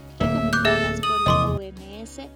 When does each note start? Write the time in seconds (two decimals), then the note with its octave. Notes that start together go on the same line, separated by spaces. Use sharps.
0.20 D1 A#3 E5
0.53 D6 F#6 G6
0.65 G#4 A4 E5 E6
1.03 D#6 F#7
1.26 F1 E2 D#5 C6 D6